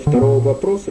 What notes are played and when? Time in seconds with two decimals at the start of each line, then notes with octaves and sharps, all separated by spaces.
0.07 D3
0.14 B3
0.22 A#2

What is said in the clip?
второго вопроса